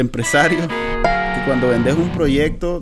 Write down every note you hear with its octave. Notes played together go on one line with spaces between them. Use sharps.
E4 D5 B5
A#3 F#4 G#4 A#4 D#5 B5
D3 F#3 G#4 A#4 F5
F2 A#2